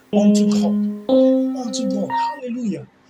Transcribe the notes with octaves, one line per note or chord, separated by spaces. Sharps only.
G#3
C4
A#5